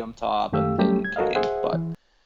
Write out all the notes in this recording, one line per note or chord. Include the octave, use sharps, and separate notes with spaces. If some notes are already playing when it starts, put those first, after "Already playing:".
F#2 D#3 A3 G4 F5 E6
F#3 G3 A3 C#4 G4
G#6
F#4 A4 A#4 D#5 F5
G#4 C5 E5 F#5
E3